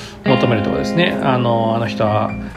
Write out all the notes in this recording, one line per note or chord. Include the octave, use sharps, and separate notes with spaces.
G#3 C4 F4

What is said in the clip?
求めるところですね。あのあの人は